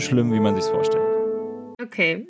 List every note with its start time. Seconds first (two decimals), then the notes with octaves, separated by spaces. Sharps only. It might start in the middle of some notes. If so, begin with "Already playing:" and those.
Already playing: F#2 D3 A3
0.29 D2 C#3 E3 A3 A4
0.98 G#2 G#3 B3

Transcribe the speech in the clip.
schlimm, wie man sich vorstellt. Okay,